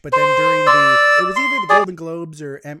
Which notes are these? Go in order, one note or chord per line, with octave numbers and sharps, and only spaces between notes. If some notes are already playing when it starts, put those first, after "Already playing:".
C5
D5 E6
C6
G#4 D5